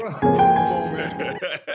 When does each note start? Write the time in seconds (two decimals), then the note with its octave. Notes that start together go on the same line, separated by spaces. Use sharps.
0.22 C#2 C#3 F3 A#3 C#4 G#5
0.39 G5
0.56 G#5